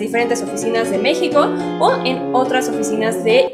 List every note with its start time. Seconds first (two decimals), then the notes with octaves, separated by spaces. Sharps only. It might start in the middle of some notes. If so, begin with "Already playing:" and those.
Already playing: F#2
0.13 A4
0.19 F4 G#4
0.47 D3 C#4 F4
0.61 F#3 A3 C#4
0.75 D4
0.84 C#4
0.93 B3 D4
1.31 F3 D4 F#4
1.59 F4 G#4
1.88 F4 G#4
2.16 C#3
2.44 D3 D4 F#4
2.63 F#4
2.72 C#4 F4
2.97 F#3
3.01 F3
3.11 F#3
3.20 F3
3.29 F#4 A4